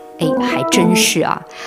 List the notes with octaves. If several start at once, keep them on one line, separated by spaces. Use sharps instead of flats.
C4
B3
E4
B3
A3